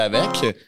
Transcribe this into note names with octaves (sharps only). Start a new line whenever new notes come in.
C#3 F3 C4 C6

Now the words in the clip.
avec.